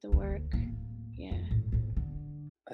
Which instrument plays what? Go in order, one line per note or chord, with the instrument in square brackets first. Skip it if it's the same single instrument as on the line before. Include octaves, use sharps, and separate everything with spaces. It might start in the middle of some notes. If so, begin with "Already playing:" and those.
[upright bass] D2 A#3
D1 A#3
F2
G#1 A2
F2 A2
D3